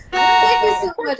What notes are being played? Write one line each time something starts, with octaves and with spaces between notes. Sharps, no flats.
F#4 A#5